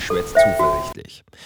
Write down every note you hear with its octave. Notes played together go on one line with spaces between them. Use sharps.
A4
C5 E5 G5
F#4